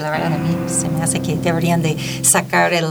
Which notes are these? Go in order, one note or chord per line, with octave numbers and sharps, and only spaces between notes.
C2 E3 F3 C4 F#5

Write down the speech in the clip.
La verdad, a mí se me hace que deberían de sacar